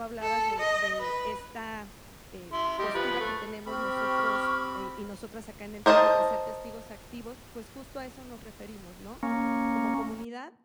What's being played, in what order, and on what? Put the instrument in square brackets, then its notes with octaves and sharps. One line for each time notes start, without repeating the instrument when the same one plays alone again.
[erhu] A4
D#5
B4
[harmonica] E4 C6
G3 G4 D#5
F3 B4
A3
[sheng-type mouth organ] C4 [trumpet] G4 [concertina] B5 [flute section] C#6 F6
[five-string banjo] A#4 C5 D#5 E5 A5
[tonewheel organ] A#3 C#4